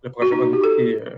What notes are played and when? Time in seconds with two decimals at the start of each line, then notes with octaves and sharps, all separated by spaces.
0.22 F#4
0.32 D#4
0.42 D#4
0.53 G4
0.64 A4